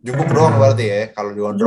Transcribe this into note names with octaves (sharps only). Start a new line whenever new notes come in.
C#3
E3
A#2
E3
A2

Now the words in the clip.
Jungkook doang berarti ya kalau di gondrong.